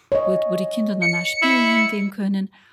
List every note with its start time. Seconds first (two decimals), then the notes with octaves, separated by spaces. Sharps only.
0.12 C#5 D#5
1.02 C#7
1.42 E4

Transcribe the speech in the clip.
wo, wo die Kinder dann auch spielen hingehen können.